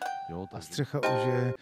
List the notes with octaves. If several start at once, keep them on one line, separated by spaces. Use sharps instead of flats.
F#5 G5
D#4 G4 C5 G5 A5